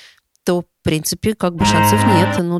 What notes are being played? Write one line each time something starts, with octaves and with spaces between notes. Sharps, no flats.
G#2 C5 A#5
C4 D4